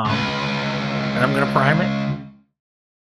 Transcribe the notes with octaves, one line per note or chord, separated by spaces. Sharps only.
C#2 B4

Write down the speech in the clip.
um, then I'm going to prime it,